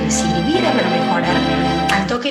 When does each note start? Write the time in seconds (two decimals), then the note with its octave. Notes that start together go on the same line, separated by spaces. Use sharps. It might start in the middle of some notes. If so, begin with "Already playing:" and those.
Already playing: D2 D3 A3 C4
0.13 G5
0.50 B2 A3 C4 E4
1.23 D2 D3 F3 C4 E4 G5
1.59 G5